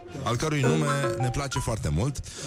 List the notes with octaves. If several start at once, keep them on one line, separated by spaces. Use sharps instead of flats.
A#3 D#4 G4 A#4 B4
C6 C#6 E6 F6 G6
F4 C#5 E6
G5
B5 F6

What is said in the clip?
al cărui nume ne place foarte mult.